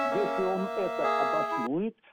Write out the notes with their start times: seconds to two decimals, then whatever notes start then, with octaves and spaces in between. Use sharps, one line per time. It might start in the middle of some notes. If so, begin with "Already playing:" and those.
Already playing: C#4 E5
0.11 A#3
0.57 A#3
1.03 G#4
1.51 E4